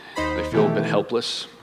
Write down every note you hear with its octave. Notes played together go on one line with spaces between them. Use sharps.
D#2 D#4 C5 B5 B6
B2 D#3 E3 A3 E4 G4